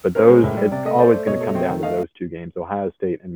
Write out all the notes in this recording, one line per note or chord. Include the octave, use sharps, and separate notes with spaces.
C#4 A#4 C5
G#3
A2
G3
C3 D5
A3 D#5
A3 C5 D5
A3
B2 C#5 D#5
A3
C4
D#3
A3 D#5 F5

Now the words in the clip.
But those, it's always going to come down to those two games, Ohio State and